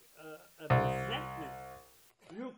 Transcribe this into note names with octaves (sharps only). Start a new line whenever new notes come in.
C2